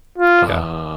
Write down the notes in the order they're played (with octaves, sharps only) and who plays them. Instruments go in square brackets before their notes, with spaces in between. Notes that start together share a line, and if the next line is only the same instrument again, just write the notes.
[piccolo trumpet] F4